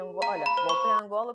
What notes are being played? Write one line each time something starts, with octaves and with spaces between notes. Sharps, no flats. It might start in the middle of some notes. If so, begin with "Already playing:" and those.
Already playing: G#4
F5 A#5
B5
C5
C#6